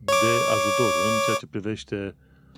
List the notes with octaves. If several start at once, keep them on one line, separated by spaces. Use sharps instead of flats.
C#5 D6